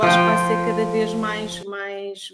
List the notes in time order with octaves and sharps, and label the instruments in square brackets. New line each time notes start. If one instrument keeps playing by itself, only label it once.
[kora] F3 G5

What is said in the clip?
acho que vai ser cada vez mais, mais